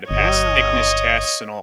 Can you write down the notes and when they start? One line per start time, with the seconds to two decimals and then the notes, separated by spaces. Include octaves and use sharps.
0.11 G1 C#5 D#5